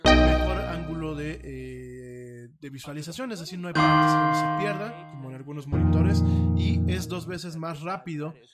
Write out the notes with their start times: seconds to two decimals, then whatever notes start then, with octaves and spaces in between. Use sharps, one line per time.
0.05 B1 D#5 G5
3.75 D#3 F5 C6 D6 G6
5.72 F2 A#2 D#3